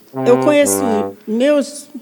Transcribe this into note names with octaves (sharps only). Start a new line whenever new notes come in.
C3
G2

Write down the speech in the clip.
eu conheço meus